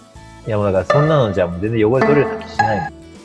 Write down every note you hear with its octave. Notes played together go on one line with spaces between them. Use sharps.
D5
A3
G#5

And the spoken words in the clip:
いやもうだからそんなのじゃもう全然汚れ取れる気しないもん。